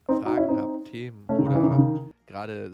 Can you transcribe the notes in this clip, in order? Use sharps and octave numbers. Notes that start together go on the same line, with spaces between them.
C4 D#4
D#4 F#4
C#4 E4
C4 D#4
A3 C#4
D#3
C#3
E3
D#3
C#3
D#3